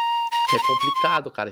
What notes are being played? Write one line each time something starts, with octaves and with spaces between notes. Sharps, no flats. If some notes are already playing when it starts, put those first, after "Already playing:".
Already playing: A#5
A#5
C6
A#5
C6
C#6
C6